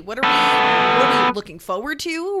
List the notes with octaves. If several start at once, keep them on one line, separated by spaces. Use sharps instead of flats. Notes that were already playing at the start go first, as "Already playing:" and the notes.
B3 A4